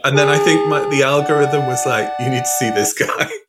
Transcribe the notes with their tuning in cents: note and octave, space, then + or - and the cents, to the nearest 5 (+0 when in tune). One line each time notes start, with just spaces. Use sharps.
G#4 -30 A5 +0
D5 +10 F#5 +10 A5 -15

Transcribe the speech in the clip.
And then I think my, the algorithm was like, you need to see this guy